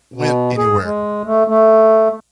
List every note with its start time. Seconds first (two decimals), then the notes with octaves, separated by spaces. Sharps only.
0.14 B2
0.57 G#4
0.83 G#3
1.25 A3
1.48 A3